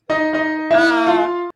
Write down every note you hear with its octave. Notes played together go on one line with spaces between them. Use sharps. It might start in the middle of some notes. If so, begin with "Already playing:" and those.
D#4 D#5
D#4 D#5
E4 E5
F4 F5